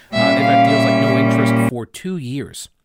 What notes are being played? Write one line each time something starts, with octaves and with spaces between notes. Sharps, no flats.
A#2 G3 C#4 E5
F5
E5